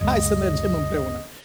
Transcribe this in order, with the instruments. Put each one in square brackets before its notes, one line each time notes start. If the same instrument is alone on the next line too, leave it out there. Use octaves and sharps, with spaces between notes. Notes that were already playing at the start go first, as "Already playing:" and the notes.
[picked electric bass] F#1 C#2 G#3 [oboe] D#5